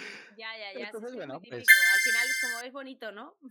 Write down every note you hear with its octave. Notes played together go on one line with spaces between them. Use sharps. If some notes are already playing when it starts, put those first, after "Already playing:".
G6 A6 C7